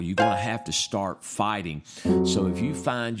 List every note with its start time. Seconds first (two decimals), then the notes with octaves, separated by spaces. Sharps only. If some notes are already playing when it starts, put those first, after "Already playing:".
0.18 C5 F5 G#5
2.05 F2 F#3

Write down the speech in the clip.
You're going to have to start fighting. So if you find